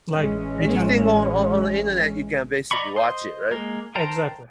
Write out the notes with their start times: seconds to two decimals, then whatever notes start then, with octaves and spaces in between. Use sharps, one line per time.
0.13 A1 E3 G#3 C#4
2.71 D5 D#5 A#5 B5 C#6
2.96 C5 D#5 C6
3.51 G#3 A#3 A#4
3.95 A#4 C5 G5 A5 A#5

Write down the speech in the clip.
Like anything can... on, on on the internet, you can basically watch it, right? Exactly.